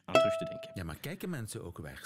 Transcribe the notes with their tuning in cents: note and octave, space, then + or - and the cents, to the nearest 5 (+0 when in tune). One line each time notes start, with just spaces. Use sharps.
E5 -5